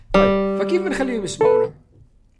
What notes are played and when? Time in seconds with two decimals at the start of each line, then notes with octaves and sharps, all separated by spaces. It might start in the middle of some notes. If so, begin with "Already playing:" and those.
0.14 G3
1.41 A4 B4